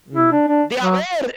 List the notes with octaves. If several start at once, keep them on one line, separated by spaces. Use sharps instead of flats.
E4
D4
D4
F#3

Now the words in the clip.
Mm. De haber